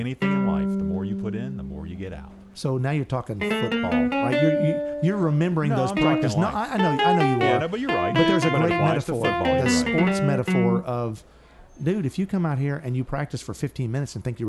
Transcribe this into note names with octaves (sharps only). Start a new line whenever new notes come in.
G3
G#3
A3
A#3
B3
C#4
D4
D#4
A4
G#4
G4
F#4
F4
E4
F4
F4
F4
C4
B3
A#3
F#3
G3
F#3